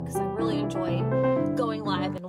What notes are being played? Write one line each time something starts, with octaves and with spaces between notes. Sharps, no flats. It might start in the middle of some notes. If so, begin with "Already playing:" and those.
Already playing: E2 C3 E3
G3 G4
C2 C3 E3 E4
D4
E4
E4
C2 C3 E3 E4
A3 A4
C4 C5
C4 C5
G2 D3 E4
G2 D3
D4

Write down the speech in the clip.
because I really enjoy going live and